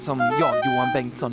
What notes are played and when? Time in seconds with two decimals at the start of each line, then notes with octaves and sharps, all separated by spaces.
0.20 F5
0.30 A4
0.41 E5
0.52 D#5
0.62 G5